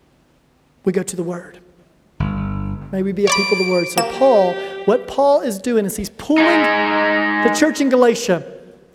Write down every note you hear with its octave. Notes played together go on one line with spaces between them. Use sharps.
G1
C#5 D5 B5 D7
A#3 G4 E7
G#3 D#4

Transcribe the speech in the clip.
we go to the Word. May we be a people of the Word. So, Paul, what Paul is doing is he's pulling the church in Galatia